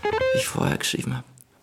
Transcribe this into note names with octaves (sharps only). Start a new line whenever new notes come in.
G#4
A4
C5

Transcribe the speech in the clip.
ich vorher geschrieben habe.